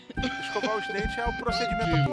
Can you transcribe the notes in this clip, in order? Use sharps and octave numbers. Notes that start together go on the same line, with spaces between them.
C#4 G5
G5
C#4
C4
F3 F5
F3
E3
C#3